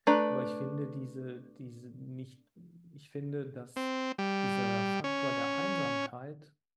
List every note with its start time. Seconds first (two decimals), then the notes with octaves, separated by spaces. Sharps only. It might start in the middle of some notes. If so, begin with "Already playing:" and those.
0.07 A3 D4 B4 A#5
3.76 C4
4.18 G3
5.04 C#4